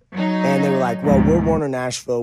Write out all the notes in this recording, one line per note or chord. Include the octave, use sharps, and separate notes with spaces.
F#3 D#4
D2 G#2 B2 F3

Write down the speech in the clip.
And they were like, "Well, we're Warner Nashville.